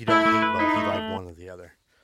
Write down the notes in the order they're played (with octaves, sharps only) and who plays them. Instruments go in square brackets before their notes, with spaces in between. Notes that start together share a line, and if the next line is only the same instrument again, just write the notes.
[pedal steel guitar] A3 [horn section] E4
[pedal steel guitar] A3
B4
[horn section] D#4 [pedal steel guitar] E4
[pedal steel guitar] A3
A3